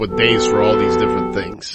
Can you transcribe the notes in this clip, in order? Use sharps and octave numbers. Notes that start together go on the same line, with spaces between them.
F#3 B3 G4 A4